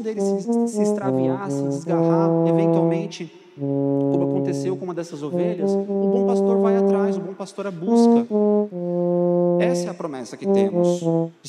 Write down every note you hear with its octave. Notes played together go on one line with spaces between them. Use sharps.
G3
A#3
G#3
C3
C#3
E3
C#3
F3
G3
G3
A#3
G#3
F3
G3
F3
E3